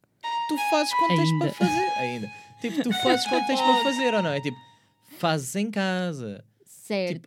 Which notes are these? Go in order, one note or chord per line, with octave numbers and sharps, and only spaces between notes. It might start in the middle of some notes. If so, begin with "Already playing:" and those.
A#5
G#5
B5
G#5
F#5
G#5
A#5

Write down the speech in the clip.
tu fazes quando tens para fazer. Ainda. Tipo, tu fazes quando tens para fazer, ou não? É tipo, fazes em casa. Certo.